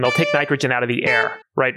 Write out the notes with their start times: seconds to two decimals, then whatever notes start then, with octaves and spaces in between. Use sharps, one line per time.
0.06 D5
1.07 A4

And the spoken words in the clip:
They'll take nitrogen out of the air, right?